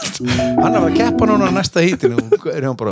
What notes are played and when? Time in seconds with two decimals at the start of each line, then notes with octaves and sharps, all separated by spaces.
0.20 B2
0.38 B2 E5
0.58 E4 F#5
0.77 F#2
0.95 E4
1.14 B3
1.33 C3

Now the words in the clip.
Hann er að vera að keppa núna á næsta hítinu